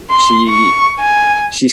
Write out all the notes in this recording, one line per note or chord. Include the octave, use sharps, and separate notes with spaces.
C6
C#6
G#5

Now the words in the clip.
and she she's